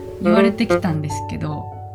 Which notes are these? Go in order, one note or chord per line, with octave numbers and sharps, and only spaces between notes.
F3
G3
F3